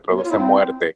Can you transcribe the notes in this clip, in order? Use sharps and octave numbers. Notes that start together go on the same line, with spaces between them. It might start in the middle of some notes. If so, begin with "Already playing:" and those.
B3
C#5
F4
E4
C4